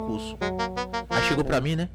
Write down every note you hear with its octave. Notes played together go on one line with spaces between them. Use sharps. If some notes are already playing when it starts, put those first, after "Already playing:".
Already playing: A3
F#3 G#3
A#3
B3
A#3
F3 A#3
C#3
C3